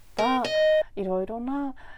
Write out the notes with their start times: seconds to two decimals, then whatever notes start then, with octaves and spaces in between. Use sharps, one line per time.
0.18 A#4
0.44 D#5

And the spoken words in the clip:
たいろいろな